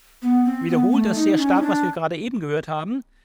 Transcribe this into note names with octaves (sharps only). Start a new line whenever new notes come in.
B3
C4
B3
A3
D#4
C#4
D#4
D4